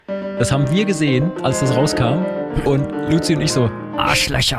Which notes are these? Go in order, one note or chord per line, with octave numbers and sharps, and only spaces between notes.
G3
G3
G3
D#3
D#3
D#3
D#3
C4
C4
F3
G#3
D3
D#4
F3
G3
G3
D3
A#3
D#3
G3
D3
D#4
F3
A#2
G#3
G#3
D#3
D4
C4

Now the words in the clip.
Das haben wir gesehen, als das rauskam und Luzi und ich so, Arschlöcher.